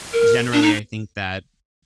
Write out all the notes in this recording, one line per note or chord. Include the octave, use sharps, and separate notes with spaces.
A#4
D4
D#4